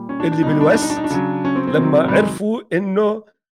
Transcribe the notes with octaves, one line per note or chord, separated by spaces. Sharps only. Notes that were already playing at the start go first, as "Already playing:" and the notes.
Already playing: A#2 G3
C#4
D4
D4
B2 G3 D#4
D4
D#4
D4
D#4
D4
D#4
D4
C#3 F#3
C#4
C4
C4
C3 D#3 F#3
G3
G#3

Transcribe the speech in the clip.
اللي بال West لما عرفوا إنه